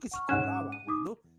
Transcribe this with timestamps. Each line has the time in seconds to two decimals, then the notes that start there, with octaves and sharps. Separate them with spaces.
0.11 F#5 C#6 F6
0.29 G#2 C#4 F#5 F#6 E7
0.55 D6
0.72 D#7
0.88 D#4 D6 D#6